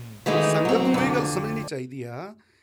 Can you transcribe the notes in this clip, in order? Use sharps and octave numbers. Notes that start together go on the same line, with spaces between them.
D#3 E3 G#3 A3 D#4
F#3 C4
F2 D3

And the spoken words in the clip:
ਸੰਗਤ ਨੂੰ ਇਹ ਗੱਲ ਸਮਝਣੀ ਚਾਹੀਦੀ ਆ